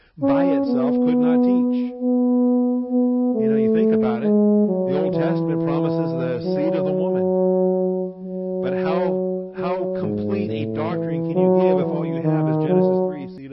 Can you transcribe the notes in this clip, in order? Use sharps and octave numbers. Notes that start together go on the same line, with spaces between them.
C#4
B3
B3
B3
A3
G#3
F#3
E3
F#3
F#3
F#3
G#2
A2
E3
F#3
E3
D#3
F#3